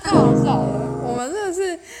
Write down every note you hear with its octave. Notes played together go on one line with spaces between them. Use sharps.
C#2 C3 D#3 A#3 D#4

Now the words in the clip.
太好笑了，我们真的是